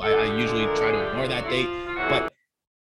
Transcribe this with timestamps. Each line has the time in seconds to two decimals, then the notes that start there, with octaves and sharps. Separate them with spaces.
0.03 D3 F3 A3 D4 A4
0.17 G#4
0.29 G4
0.43 G#3 G#4
0.65 A#4
0.77 A4
0.88 G#4
0.99 G3 G4
1.15 F3 F4
1.32 F#3 F#4
1.44 E4
1.48 F3 F4
1.86 F4
1.96 F2 C3 E3 F#3 F#4
2.07 G#4